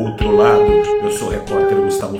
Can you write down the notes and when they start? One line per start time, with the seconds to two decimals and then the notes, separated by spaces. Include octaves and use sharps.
0.19 G#4
1.46 G4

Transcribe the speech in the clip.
outro lado. Eu sou o repórter Gustavo